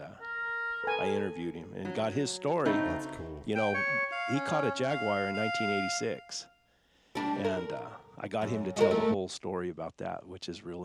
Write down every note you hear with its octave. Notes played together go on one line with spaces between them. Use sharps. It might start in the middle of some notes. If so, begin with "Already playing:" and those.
A#4
A4 B4 G#5
F#3
C#3 F#3 A3 C4 D#4
G5
C#5
F5
C#4
F5
F5
G3 D4
A#4
F#2
G#3 F#4 A#4
A3